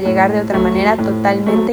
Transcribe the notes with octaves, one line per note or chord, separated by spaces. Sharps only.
A2
F#3 A3
A2
F#3 A3